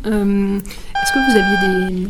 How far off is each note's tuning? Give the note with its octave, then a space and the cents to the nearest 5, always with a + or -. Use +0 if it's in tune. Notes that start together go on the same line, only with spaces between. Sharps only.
G5 +25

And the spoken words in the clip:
Euh, est-ce que vous aviez des.